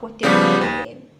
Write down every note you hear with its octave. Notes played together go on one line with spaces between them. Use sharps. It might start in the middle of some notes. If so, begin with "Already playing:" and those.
C#3 F3 G3 B3 G4
D#2